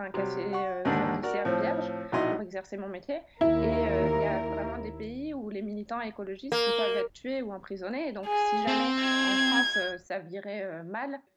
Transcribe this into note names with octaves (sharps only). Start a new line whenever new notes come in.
C3 F#3 G3
F#5 C#6
D#2 G#2 D3 A#3 D4
F#4 A#4 D5
A2 F3 C4
A#1 B2 D#4 E4 D#5 C6
D#2 E4 A#4
A#3
G#4
C4
G#6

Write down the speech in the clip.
un casier judiciaire vierge pour exercer mon métier. Et euh, il y a vraiment des pays où les militants écologistes peuvent être tués ou emprisonnés. Et donc, si jamais en France euh, ça virait euh, mal,